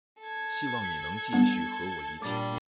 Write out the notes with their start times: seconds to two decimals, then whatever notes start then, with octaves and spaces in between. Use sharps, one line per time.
0.19 A4 G#6
0.85 B6
1.33 G3 B3 D4
2.22 A#2 G3 D4 D6 A6